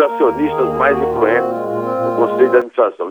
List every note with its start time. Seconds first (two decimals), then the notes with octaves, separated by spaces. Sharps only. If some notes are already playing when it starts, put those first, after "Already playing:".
Already playing: A#4
0.09 A#3
0.23 D#2
0.37 D#3
0.51 D#2 G#4
0.66 A#3
0.72 G#4
0.81 D#2
0.90 F#4
0.96 D#3
1.09 A#2 F4
1.25 C4 F#4
1.39 A#2
1.49 G#3 F4
1.68 A#2 F4
1.82 C4
1.97 A#2
2.13 G#3
2.26 A#2
2.41 C4